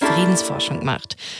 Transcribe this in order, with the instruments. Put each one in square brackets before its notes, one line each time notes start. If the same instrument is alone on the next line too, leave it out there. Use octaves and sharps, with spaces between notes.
[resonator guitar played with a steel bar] A#3 C#4 D4 E4 G4 A4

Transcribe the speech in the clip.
Friedensforschung gemacht.